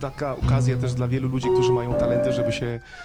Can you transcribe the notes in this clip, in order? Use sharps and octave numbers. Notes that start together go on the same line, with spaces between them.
F2 B2
F#4 A#5
F#1 D#3 D5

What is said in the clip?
taka okazja też dla wielu ludzi, którzy mają talenty, żeby się